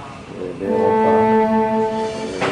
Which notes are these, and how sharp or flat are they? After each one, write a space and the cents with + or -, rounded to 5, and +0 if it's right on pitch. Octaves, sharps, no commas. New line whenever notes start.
A3 +0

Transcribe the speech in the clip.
באירופה.